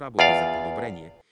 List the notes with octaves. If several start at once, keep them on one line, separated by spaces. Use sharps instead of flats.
E2 F4 D5 F5